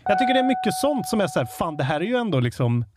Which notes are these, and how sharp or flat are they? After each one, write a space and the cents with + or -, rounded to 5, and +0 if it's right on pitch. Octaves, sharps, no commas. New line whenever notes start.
F#5 +15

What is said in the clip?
Jag tycker det är mycket sånt som är så här, fan det här är ju ändå liksom